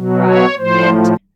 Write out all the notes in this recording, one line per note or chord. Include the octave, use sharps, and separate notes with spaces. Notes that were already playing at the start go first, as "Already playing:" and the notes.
Already playing: B2 F#3
C#5
A2 F3 C5